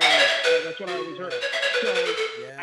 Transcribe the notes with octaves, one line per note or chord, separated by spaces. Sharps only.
F#5
E5
C#5
E5
B4
F#4
B4
C#5
E5
C#5
B4
B4
B4
A4
A4